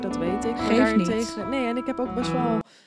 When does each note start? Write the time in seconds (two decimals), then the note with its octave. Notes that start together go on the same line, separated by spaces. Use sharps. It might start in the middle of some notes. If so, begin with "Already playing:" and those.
Already playing: F#3 A3 B3
0.11 D4
0.27 F#4
0.43 D4
0.59 E4
0.76 E4
1.08 E4
1.41 E4
2.05 F#3
2.22 E3
2.38 A3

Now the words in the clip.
dat weet ik. Maar Geeft daarentegen... Nee, en ik heb ook best wel